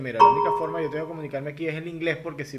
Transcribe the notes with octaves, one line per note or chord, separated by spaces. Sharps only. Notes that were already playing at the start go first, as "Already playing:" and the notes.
G#4 A#5 B5 C#6